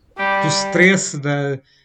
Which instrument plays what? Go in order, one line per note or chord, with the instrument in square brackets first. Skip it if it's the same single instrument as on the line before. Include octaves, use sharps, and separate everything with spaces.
[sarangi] G3 [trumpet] G4